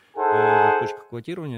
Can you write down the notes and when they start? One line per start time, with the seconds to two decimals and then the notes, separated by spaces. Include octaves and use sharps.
0.17 D#4 G#4 A4 C5 F#5 G#5